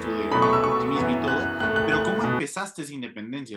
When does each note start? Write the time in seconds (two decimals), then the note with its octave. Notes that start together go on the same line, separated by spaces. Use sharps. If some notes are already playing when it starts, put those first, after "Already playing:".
Already playing: E2 E3 A3
0.31 B2 F#3 A3 B5
0.42 C#6
0.53 E6
0.64 C#6
0.96 F#2 E3 B3
1.28 F#6
1.60 A2 A3 F#6
1.76 F#6
1.92 F#6
2.24 B2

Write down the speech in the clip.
tú de, de, ti misma y todo, pero ¿cómo empezaste esa independencia?